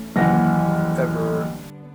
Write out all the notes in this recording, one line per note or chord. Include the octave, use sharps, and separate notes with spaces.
F#1 D#2 E3 F#5 A#6